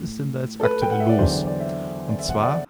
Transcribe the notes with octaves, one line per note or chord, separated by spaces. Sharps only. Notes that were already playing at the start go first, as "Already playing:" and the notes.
Already playing: A2
A4
B4
G5
F#5
E5
D5
E2 D3 F#3 C5
D5
D5
E5
D5
E5
F#5
D5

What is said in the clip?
ist denn da jetzt aktuell los? Und zwar